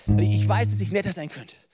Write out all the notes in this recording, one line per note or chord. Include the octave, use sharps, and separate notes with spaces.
G#2